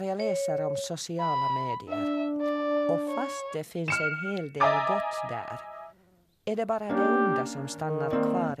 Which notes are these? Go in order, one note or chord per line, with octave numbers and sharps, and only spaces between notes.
C#5
B5
D4 E5
D5
C#5
F6 C#7 E7
D#5 E5 G#5 A#5 D6 A6
A#3 C#4 D4 G4
D#3
A#3 C4 D5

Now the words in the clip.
jag läser om sociala medier. Och fast det finns en hel del gott där är det bara det onda som stannar kvar